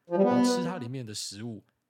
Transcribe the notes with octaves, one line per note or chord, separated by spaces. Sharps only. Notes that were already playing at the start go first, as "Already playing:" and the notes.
F3
G3
B3